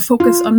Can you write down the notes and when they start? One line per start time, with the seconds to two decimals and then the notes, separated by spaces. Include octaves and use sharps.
0.20 F4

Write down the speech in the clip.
focus on